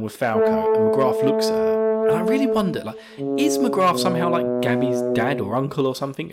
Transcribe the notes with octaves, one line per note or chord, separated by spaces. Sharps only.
A3
A3
C#3
B2